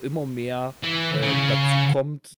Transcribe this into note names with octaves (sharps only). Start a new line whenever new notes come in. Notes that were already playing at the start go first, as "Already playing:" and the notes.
E3
C#3